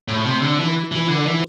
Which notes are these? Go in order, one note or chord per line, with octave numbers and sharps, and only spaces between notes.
A2
C3
D3
E3
E3
D3
E3